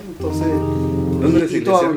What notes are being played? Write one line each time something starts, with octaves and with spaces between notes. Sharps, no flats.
F2 G4
D#4
D#3
D#4
F2 G4
C3 G#4
F2
F2
F2
C3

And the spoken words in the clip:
Entonces, ¿Dónde y, era esa y todos iglesia?